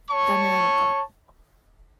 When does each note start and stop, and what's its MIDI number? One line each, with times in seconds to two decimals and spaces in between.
0.11 1.01 73
0.11 1.01 81
0.11 1.01 85